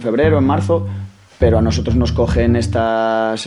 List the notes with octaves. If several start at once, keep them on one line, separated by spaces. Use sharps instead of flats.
G2 E3 G#3
G2
E2 G2 D#3
D#2 A2
A#1 D#2 F#3 A#3
F2 A2 D4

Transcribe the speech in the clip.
febrero, en marzo, pero a nosotros nos coge en estas,